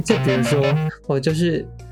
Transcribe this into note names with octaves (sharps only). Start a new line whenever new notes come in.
C3 A#4
A#3 D5
C3 D5
D#3 D5